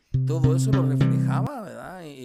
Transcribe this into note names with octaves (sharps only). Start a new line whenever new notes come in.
C3
C3
C3
C3 E3 G3